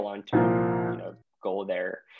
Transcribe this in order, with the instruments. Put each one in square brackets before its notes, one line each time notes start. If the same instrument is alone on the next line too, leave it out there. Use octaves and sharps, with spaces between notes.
[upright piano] C2 A#2 F3 A#3